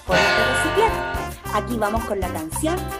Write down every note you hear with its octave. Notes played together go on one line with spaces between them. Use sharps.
F2 C3 F3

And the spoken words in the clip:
formas de reciclar. Aquí vamos con la canción